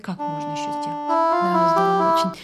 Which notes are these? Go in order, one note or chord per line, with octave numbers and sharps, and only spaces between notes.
D4
E4
F4
E4
G4
E4